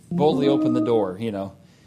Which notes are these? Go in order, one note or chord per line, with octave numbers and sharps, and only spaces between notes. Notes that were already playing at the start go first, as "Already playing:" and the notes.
F3
F#3
C4
D#4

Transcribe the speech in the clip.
boldly open the door, you know.